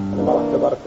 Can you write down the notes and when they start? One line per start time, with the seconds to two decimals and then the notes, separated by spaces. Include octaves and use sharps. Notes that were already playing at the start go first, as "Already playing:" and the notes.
Already playing: G2
0.14 E3 A#3 D4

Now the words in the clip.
Ali malah te barak